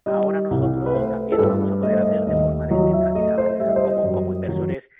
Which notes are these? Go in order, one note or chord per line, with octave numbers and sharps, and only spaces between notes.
G3 D#5
C2
B4
A3 C5
A4
G2 B4
A3 D#5
C5
D#5
D#2 D#5
F#3 D#5
E5
A3 D#5
C5
G3 E5
D#5
C5
D#5
F#2
F#3